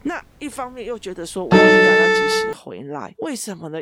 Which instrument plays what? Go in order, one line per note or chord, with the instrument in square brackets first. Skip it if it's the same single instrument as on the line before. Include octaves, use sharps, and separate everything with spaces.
[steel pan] F#3 G3 D#4 [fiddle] A4